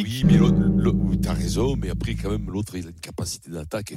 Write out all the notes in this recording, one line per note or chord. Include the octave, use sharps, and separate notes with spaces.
A1 D#3 F#3 G3